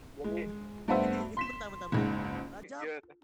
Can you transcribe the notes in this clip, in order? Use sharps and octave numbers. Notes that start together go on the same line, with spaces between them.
G#3
G2 A3 B3 C5 E5
C6 B6 E7
F#1 C#2 G#2